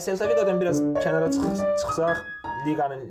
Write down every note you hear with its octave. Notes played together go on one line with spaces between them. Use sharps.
D5
D3
C#5
C#4
G3
D5
D#6
G#6
A#5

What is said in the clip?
Celta Vigo'dan biraz kənara çıx çıxsaq, liqanın